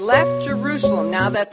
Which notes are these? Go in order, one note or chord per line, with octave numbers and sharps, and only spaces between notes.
B2 C#5
G#3
G#3 C#5
B2